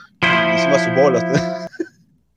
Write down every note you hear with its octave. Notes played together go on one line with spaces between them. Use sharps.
F3 E4 C5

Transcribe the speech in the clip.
Y encima sus bolas.